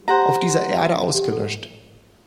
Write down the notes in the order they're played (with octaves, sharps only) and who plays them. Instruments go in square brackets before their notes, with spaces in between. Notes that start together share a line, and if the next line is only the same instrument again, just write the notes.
[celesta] G4 [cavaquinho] C5 F#5 A#5
[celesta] G4
A4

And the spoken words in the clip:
auf dieser Erde ausgelöscht.